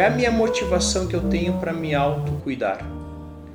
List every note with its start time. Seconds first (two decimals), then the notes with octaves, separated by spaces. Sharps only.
0.07 D3
0.24 C#2
0.45 B4
0.72 G#3
1.02 A2
1.19 C2
1.40 F#3
1.77 D#3
2.07 D3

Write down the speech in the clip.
é a minha motivação que eu tenho para me autocuidar?